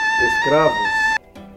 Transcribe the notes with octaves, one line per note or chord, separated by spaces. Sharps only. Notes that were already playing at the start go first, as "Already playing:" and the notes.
Already playing: A5
A#5
A5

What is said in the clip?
escravos.